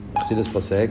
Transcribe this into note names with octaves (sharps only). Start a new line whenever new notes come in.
G#5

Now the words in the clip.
אכסידס פוסק,